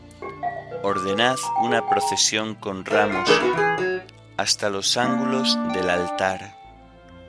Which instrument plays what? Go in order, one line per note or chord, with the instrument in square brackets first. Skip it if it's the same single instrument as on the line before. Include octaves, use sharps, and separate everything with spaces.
[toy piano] G4
F5
E5
B4
D6
B4
D6
A#5
G5
G#4
G5
A#5
[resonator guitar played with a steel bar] A3 A#4 C5
F4 F#5
E3 A3 D4 G#4 A#4
B3 E4 F#4
E3 G#4
F#3
[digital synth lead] A#3 [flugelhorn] D4
[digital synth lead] G5